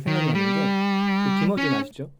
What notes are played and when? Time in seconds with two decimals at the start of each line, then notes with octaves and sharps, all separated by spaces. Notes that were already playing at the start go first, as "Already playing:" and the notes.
0.07 D#3
0.35 G3
1.57 C#4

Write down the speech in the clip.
생각나는 게 그 김어준 아시죠?